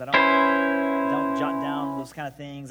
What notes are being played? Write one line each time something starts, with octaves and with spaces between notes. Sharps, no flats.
C#4 E4 B4 C5